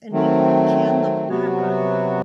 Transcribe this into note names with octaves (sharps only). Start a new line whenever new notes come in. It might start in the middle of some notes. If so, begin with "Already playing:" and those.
D#3 F#3 A3 C4
C3 F#3 B3 F#4